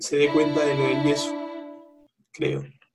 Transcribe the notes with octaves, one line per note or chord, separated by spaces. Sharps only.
D4 E4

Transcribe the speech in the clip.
se dé cuenta de lo del yeso. Creo.